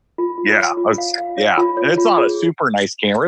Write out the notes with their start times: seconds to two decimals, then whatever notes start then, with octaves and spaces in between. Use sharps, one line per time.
0.18 F4
0.38 F4
0.58 C#5
0.77 F4
0.98 F5
1.18 F5
1.38 C#5
1.57 F4
1.77 C#5
1.98 F4
2.18 G#4